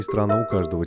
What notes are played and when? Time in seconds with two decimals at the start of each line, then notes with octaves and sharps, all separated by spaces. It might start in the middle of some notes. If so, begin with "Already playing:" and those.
Already playing: A#4
0.08 G4
0.29 A#4 E5
0.51 G4